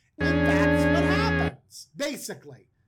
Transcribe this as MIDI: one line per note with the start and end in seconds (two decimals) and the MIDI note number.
0.21 1.48 40
0.21 1.48 61
0.21 1.20 62
0.21 1.48 68